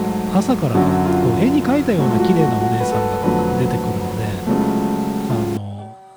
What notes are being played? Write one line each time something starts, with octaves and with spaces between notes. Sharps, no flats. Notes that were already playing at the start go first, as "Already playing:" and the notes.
Already playing: G#2 F#3 A3
F#2 D3 F#3 F#4
F4
G#2 F#3 A3 F#4
F4
F#4
F#4
F#4
B4
A4
F2 D3 F#3 A3 B4
C#2 C#3 F#3 A3
F4